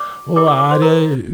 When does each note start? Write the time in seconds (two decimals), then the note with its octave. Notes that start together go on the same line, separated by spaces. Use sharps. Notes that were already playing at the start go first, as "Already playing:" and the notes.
Already playing: D5 D6
0.36 E4 G4 A#4 D5 D6
0.48 D5 D6
0.59 D5 D6
0.71 C5 C6
0.82 A#4 A#5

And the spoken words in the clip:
og er,